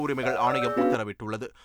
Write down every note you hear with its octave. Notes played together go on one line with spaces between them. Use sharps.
C#5 E5 F#5
D5 E6
G#4 G6
B3 C#4 D4 F#4 B4 F5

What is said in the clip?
உரிமைகள் ஆணையம் உத்தரவிட்டுள்ளது.